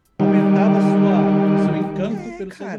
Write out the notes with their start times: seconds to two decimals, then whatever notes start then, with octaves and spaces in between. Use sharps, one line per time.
0.20 D#3 G3